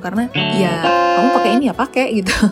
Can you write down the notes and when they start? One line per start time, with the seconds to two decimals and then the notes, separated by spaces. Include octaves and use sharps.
0.35 D3 F#3 A3
0.84 C#4 F4 C5